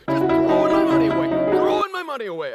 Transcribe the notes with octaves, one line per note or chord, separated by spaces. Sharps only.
C#3 E4
F#4
E4
F#3 C#4 D#4
E4
C#3 E4
E4
F#3 C#4 D#4
G#4
D#4 F#4